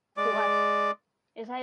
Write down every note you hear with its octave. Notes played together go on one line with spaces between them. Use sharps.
G#3 D5 D6